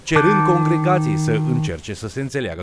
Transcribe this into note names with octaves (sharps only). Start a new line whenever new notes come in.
D#3 A5 D6 F#6 G6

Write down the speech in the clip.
cerând congregației să încerce să se înțeleagă